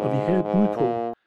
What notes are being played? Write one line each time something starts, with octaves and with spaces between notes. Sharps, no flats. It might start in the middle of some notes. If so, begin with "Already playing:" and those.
Already playing: G#2
G#2
A#2